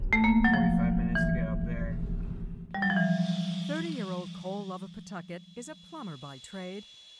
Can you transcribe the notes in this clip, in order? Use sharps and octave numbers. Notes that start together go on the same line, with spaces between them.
A3
A#3
F#3
F3
E3
G3
F#3
F3
E3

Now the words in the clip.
45 minutes to get up there. 30 year old Cole Love of Pawtucket is a plumber by trade.